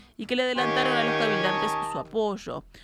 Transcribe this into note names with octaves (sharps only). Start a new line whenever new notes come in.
D#3 G4 F5 F#5 G#5 C#6 G6
A5 A#5 D#6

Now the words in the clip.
y que le adelantaron a los cabildantes su apoyo.